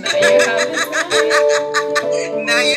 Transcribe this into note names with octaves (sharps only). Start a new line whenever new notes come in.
E5
D5
D3 G4 B4
D2
D2 A4 D5
D3
D5
D3 B4 E5
A3 D4
D2